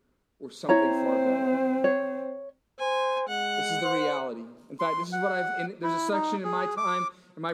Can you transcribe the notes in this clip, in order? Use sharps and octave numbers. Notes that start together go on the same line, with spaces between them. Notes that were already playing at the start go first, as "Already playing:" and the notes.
C4 E4 C5 C#5 A#5
C#5
C5 G#5
G#3 F#5
C5
C6
F#5
E4
D#4
G#4
D6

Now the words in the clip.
or something far better. This is the reality. In fact, this is what I've, in, there's a section in my time, in my